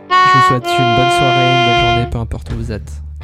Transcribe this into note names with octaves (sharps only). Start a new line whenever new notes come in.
F#4
F4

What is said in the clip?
Je vous souhaite une bonne soirée, une bonne journée, peu importe où vous êtes.